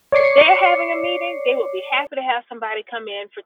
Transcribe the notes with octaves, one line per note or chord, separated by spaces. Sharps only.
C#5 D5 D6 C7 C#7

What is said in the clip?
if they're having a meeting, they will be happy to have somebody come in for